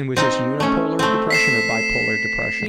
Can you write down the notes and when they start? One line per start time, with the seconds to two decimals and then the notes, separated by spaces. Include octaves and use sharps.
0.17 C4 D#4
0.60 A3 C#4
0.99 A3 C4
1.31 B6 C7 E7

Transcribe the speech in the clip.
And was this unipolar depression or bipolar depression?